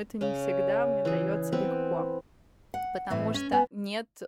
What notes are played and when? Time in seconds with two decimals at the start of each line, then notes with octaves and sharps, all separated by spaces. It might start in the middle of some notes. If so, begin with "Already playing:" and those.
0.21 C#3 C#4
1.05 E3 G#4
1.52 B3 C4 B4
2.74 F#5
3.10 A2 E3 C4
3.34 C#4
3.52 B3 G#5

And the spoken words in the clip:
это не всегда мне дается легко потому что нет